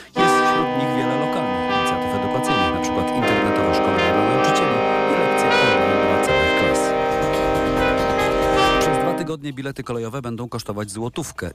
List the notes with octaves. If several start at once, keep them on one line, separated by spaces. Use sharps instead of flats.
D#3 B3 D#4 G4
G4
G4
G#2 D#3 G3 C4 D#4 F4
F4
G4
B4
C3 D#3 G3 C4 D#4 C5
B4
G#4
G4